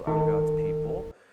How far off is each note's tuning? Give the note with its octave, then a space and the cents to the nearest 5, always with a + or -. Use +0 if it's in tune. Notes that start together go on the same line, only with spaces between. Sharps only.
D#3 +15 A4 +45